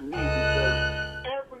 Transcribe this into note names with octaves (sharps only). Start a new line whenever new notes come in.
C#2 A4 D#5 F#6